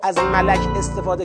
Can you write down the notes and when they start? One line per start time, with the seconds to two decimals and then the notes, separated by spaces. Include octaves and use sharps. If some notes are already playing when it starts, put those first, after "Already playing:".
0.16 A#1 F2 D3 C4 F#4 C5 F5 A#5
0.54 B4 B5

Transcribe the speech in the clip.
از ملک استفاده